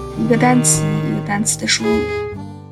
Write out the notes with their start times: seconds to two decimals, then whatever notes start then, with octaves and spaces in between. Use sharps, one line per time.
0.15 D#3
1.80 G#4